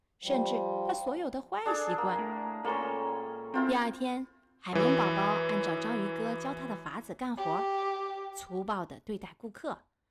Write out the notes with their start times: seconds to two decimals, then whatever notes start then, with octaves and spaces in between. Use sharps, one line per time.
0.24 F3 G3
1.65 D4 G#4 A4
1.98 A#3
2.19 A2
2.64 A#2 A#3 C#4 A4 C6
3.54 C4 E4 F4 C5
4.73 F#2 E3
7.37 G4